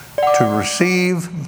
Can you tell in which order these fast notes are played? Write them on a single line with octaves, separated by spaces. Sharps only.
D5 F#5 D6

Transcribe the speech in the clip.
to receive